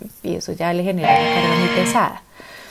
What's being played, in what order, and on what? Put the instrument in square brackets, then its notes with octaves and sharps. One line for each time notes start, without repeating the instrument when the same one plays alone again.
[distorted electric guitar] A#3 F#4 [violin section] D#5 C6 C#6 [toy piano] F5 G5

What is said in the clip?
y eso ya le genera una carga muy pesada.